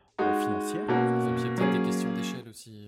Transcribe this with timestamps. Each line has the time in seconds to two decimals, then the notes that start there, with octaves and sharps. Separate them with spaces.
0.18 G#3 D#4 F#4
0.88 B2 A#3 C#4 F#4
1.58 F#3 A#3 C#4 G#4